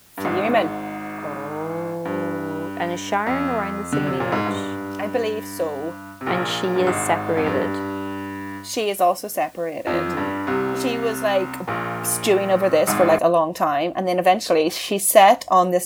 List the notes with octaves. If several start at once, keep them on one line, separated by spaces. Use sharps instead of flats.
G2
G#1 G#2
G2
F2
D3
C3
A#2
G#2
G2
C3
A#1 A#2
G2
G#1 G#2
F2
G2
F2 F3
G2 G3
C2 C3
A#1 A#2
G#1 G#2